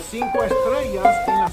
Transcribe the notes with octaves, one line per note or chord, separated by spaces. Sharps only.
G5
C#5
C5
F5
A5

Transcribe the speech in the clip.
cinco estrellas en las